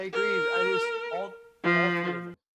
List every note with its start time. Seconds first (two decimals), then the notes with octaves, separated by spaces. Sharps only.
0.13 A#4
1.64 F3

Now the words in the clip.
agree. I just all all three of them.